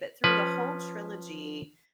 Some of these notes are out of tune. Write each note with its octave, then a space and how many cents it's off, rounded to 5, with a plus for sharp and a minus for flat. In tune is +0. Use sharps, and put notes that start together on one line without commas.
F3 +0 C#4 -15 B4 +0